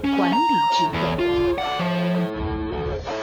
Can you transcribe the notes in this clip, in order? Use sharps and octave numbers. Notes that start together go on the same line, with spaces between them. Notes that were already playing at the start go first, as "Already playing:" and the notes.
C#4
A#5
E2
F4
F#5
F3